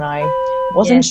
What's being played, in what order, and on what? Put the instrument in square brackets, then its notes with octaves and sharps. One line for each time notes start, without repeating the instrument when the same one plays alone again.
[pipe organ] C5 [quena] B5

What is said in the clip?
and I wasn't yeah.